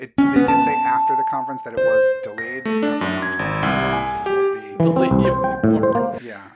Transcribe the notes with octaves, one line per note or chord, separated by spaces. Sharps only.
C#4
B3
A5
C5
A#6
A3
D4
F#2
G#6
G#1
C2
G#5
G4
E3
C4
C2
C5
G5
A2
C5
A#3